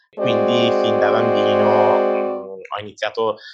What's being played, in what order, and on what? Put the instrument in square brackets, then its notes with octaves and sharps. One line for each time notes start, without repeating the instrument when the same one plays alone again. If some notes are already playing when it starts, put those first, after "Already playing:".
[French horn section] G#3 C4 F#4 C5 D5